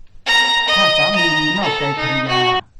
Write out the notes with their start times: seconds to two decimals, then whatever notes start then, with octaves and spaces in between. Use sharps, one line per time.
0.27 A#5
0.68 D#5
1.15 A#5
1.63 A4
1.97 D#4
2.28 F#4